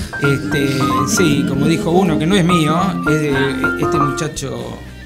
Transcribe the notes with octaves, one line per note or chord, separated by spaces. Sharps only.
G6
D#3 F6
G2
G6
D#3
G2 D#6
C6
G#3 D6
G2 F6
F3
G#3
G#3
G#3
D#4
D#4
F3 D#6
F3
D6
C4
D#4 F6
C4
G6
C4
F4 F6
F4 D#6
D#6
F4 D6